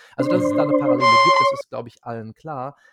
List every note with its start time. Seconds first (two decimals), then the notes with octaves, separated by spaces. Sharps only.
0.20 D4 C5
1.01 C#5 C6